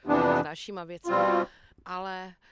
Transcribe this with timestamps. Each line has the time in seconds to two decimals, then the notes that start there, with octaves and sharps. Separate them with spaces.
0.05 F2 C3 E3 B3 D4
1.06 B2 G3 C4 F4